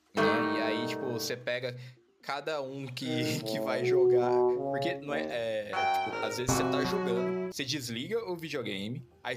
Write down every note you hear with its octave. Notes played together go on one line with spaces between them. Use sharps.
G#2 D#3 G3 A3 D#4
D#3
A2
F#4
B2
C#3
D#2
F#2 F#3 G5
G#1 A#4
F2 G#2 C3 E3 F#4
B2 F#3
E4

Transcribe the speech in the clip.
Né? E aí, tipo, você pega cada um que, que vai jogar. Porque não é, é, Tipo, às vezes você tá jogando, você desliga o videogame, aí